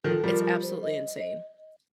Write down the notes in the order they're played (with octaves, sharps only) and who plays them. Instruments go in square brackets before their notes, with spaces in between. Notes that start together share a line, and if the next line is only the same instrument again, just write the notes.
[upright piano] D#3 F3 [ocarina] A4
[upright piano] F3 G3 [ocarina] A#4
[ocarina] A#4
C5
D#5